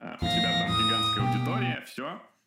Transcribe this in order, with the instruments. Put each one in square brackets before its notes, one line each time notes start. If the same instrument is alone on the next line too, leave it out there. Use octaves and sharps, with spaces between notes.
[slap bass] E2 A2 F3 [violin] F5 A#6
[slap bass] A2 [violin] D#6
[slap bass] B2 A#3 [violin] G4